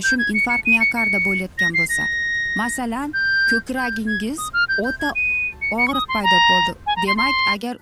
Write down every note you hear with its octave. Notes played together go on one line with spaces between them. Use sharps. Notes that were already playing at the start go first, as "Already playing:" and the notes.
G6
G#6
C#7
C#7
D#7
C#7
C#7
A#6
C7
A#6
G6
G6
G#6
D#6
F6
G6
G6
G#6
D#7
C#7
C#7
C#6
D#6
C6
A#5
G#5
A#5
C6
C6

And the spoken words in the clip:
shu infarkt miokarda bo'layotgan bo'lsa. Masalan ko'kragingiz o'ta og'riq paydo bo'ldi. Demak agar